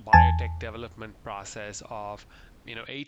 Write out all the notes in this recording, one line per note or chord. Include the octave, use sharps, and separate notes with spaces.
E2 G#5 A5